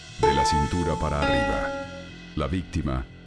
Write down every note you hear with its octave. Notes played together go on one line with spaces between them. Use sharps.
A4
C#4